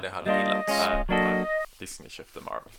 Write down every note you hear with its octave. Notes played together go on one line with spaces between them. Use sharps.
G3 A#3 D4 F4 D#5
G#3 C#4 F4
F#3 A#3 D4 F#4 A4 D#5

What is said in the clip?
det hade gillats. Nej, nej. Disney köpte Marvel.